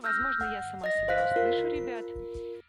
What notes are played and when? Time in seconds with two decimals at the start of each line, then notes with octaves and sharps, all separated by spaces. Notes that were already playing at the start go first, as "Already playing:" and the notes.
0.04 E6 F6 G6 A#6
0.41 F#5
0.84 D#5 A#6
1.08 C5 F5 F#6 B6
1.36 F4 A#4